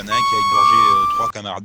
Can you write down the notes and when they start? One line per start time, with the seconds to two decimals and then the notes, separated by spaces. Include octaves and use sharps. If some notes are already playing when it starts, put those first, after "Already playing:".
0.11 C#6
0.53 D6